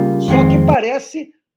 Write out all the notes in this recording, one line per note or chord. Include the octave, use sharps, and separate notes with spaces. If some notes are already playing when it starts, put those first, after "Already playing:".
Already playing: C#3 G3 A#3 F4
F2 D#3 G#3 C4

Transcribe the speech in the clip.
Só que parece